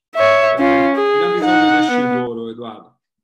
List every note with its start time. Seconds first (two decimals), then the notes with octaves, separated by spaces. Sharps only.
0.15 C#5 E5
0.59 C#4 F4
0.96 G#4
1.41 D#4 F#5
1.91 B3